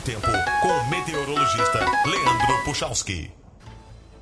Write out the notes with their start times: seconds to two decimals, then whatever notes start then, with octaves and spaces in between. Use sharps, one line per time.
0.23 E5
0.34 F#5
0.46 F#4 G#5
0.69 B4
0.92 F#4
1.14 C#5
1.36 F#4 E5
1.58 B4 E5
1.81 F#4 F#5
1.87 B5
1.93 G#5
2.04 C#5 C#6
2.16 C#6
2.26 E4 B5
2.40 G#5
2.49 C#5 B5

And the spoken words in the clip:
tempo com o meteorologista Leandro Puchalski.